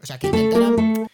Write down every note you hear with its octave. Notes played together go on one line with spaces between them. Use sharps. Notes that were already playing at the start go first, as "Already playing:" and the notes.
G4
A3 A4
A#3 A#4
A3 A4